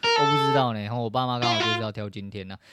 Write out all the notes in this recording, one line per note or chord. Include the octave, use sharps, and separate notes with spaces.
A#4
A4
F4
E4
F4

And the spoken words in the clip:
我不知道呢。然后我爸妈刚好就是要挑今天呢，